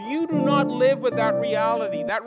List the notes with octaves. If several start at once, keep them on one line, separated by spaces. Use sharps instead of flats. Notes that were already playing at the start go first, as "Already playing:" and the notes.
Already playing: A5
D3 F3 A3 D4
C3 G3 C4 E4 D5
E3 A#3